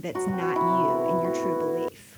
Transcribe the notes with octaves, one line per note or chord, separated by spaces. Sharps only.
F#3 F#4
C4 F#4
F#4
F#3 E4
C3
B3
E4
A2 F#4
B3
E4